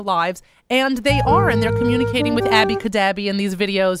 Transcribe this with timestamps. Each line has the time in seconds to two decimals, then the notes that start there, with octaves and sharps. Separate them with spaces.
1.10 A#1 G#5
1.26 A1 G#2 A#4
2.19 D4
2.39 G4